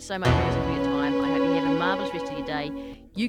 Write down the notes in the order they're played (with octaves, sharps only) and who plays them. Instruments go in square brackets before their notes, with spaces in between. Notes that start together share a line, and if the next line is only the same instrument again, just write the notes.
[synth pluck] A#1 E2 B2 [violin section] C#4 B4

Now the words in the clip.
so much, Louisa, for your time. I hope you have a marvelous rest of your day. You